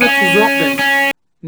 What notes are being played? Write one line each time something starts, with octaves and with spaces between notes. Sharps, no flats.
C#4
C#4